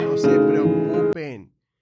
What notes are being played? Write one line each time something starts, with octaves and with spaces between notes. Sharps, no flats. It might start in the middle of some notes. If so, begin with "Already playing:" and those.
Already playing: E3 G#3
C#3 A3 D#4 F#4
E3
G#3